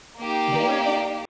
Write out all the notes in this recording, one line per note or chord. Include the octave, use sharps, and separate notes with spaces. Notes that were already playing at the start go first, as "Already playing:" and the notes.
A#3 D#4 G4
D5
D5